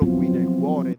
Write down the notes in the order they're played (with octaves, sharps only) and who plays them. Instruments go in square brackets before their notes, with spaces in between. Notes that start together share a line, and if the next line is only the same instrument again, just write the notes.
[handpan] F3 F#3 B3 C4 E4 F4